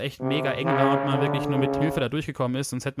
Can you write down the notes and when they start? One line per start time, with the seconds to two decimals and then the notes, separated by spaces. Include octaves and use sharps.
0.20 C3
0.65 C#3
1.09 D3
1.52 C#3